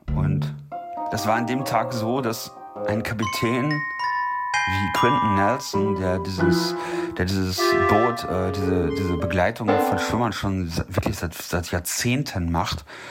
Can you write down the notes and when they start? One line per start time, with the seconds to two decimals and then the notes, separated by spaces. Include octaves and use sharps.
0.08 D2
0.72 F5
0.97 D#4
1.17 G4
1.59 C#5
1.75 C5
2.16 D#5
2.56 G5
2.76 G#2
3.23 C6 C#7
3.71 A#6
3.99 B5 A6
4.54 G#5 G6 A#6 C7 D#7 G7
4.96 B5 D6
5.73 G3 B5
6.38 E3 F3 E4 F#6
7.58 F4 G4 E5 F5 D6 A6
8.20 C#3
8.61 C#4 G#4 A4
8.89 C6
9.20 G3 D5
9.68 B3 C4 D4 A4 C5